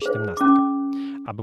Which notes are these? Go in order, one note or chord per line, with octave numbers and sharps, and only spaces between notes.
G#4 C5
C#4 D6